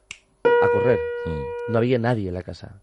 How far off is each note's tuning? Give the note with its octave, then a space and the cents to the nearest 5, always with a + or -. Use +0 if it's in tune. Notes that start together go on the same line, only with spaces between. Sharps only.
A#4 +45